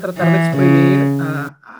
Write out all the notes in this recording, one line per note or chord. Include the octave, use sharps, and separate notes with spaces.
E3
C#3